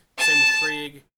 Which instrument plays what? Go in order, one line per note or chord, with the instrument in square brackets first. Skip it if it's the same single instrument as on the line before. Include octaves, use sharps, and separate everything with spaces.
[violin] A5